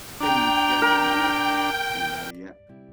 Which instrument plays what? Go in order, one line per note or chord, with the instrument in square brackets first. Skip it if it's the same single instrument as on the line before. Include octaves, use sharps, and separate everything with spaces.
[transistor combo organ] D4 [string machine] G5 [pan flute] A#5
[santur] A#4